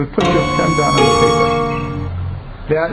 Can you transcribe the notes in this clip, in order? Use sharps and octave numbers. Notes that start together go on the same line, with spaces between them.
D#2 D3 F3 C5 C#6
A#3 G#4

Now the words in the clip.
would put your pen down on the paper. That